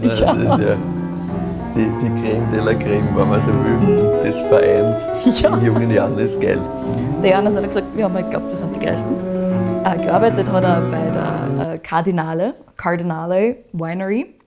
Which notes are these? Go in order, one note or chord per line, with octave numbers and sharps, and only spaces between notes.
F#3
F2
F#3
D3
F2
F2
F2
F2
C2
C2
A#3
A#2
A#3
A#2
C2
A#2
D2
F3
D2
D2
D2
D2
C3
D2
G#4
E4
B3
E4
G#4
E4
E4
E4
F#4
A#3
G3
F#4
A#3
C#4
G3
G3
C2
C3
C3
C2
D#3
C3
G#3
C2
C#4
C#4
E3
A3
C#4
C#4
G2
A3
A#2
F#3
F#3
F#3
A#2
E4
F#3
E4
B2
B2
F#3
B2
F#3
A3
B2
B2
C#3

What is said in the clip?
Ne? Ja. Das ist ja die, die Creme de la Creme, wenn man so will. Mhm. Und das vereint ja. in jungen Jahren ist geil. Mhm. Der Johannes hat gesagt, wir haben halt geglaubt, wir sind die Größten. Äh, gearbeitet hat er bei der äh, Cardinale, Cardinale Winery.